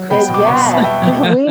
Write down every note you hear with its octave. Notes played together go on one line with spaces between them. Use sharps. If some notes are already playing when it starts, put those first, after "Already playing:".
Already playing: F#3
B3 G5 B5
B2
D6
B3 C#6
B5
B3
A5
B3 E5 G5
B2